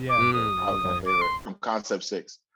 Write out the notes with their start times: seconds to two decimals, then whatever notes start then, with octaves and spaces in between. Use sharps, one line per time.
0.09 D6
0.33 D#6
1.06 D6
1.21 C6